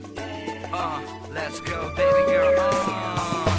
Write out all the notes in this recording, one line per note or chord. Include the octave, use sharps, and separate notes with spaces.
C#5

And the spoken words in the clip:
Uh, let's go, baby girl. Uh.